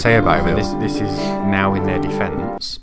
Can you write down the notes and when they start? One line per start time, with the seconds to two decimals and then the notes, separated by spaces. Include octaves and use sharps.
0.06 D3 F4
0.28 G3
0.51 G3
0.72 D3
0.94 D3 G4
1.18 G3 E4
1.40 G3 E4
1.62 D3 F4
1.77 A4
1.84 D3 G4
2.06 G3 A4
2.28 G3 A#4
2.42 F4